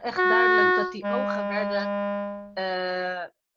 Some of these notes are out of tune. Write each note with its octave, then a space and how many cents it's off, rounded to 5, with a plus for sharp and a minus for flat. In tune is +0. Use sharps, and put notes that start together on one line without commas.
F#4 -20
G#3 -40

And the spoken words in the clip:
echt duidelijk dat die ogen werden eh,